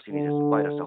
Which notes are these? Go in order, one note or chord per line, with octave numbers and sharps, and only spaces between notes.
D3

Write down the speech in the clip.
sinisessä paidassa